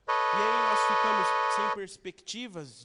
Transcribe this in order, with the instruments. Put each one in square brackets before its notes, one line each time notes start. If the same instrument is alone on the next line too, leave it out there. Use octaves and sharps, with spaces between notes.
[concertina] A4 B4 C#5 D#5